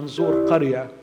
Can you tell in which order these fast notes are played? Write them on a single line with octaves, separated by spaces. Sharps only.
G4 D5 E4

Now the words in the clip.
نزور قرية